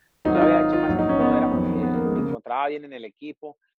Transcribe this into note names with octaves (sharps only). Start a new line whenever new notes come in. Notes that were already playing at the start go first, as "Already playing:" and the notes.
G#1 G#2 D#3 F#3 D#4
F4
D#4
F4
A#1 G#2 F#3
D#4
C#4
B3
F2 D#3 F#3
B3
A#3
G#3
C#3 A#3